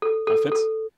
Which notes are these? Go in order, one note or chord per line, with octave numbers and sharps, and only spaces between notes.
A4
A4
A4